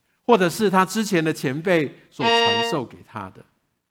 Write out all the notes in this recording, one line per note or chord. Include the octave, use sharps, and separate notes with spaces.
A#3 A#5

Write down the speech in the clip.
或者是他之前的前辈所传授给他的。